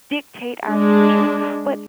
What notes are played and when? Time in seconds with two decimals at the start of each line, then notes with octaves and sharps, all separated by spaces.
0.67 G#3 D4